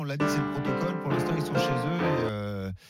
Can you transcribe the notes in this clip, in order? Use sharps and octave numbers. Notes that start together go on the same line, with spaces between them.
D2 D3 G3 D4
D3 G3 C4
D2 D3 F3 G#3
D3 F3 A#3 F4 C5
F2 D3 F3 C4 D#4